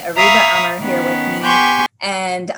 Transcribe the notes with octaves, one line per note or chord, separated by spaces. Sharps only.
E5 F5 A#5 B5 C#6 D#6
D#3 B3 C#4
B3 G4 G#5 C6 C#6 G6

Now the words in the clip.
Ariba Amr here with me. And